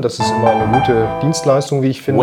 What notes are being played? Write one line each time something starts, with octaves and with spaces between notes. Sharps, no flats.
A2 A5
G5
A1
G5
E3